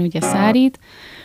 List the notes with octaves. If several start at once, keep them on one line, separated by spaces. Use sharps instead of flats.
B2 F#3 C#4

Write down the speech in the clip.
ugye szárít,